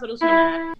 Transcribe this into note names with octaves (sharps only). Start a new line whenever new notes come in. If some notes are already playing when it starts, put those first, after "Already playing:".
E4